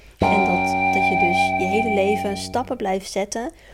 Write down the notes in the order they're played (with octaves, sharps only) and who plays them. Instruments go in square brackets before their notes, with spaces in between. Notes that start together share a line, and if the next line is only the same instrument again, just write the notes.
[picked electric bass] F#2 [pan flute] G5